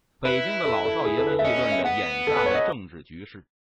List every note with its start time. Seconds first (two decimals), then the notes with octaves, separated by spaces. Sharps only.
0.25 E4 B4
0.65 A4
0.85 A4
1.05 G#4
1.18 A4
1.27 B4
1.31 A4
1.39 E5
1.45 C#4 D#5
1.58 D#5
1.72 E5
1.84 B3 F#5
2.27 A4
2.37 B4
2.46 C#5
2.55 D#5